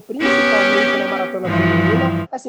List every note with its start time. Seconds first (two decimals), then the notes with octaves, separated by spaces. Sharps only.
0.20 B3 C#4 G4
1.46 G2 E3 F3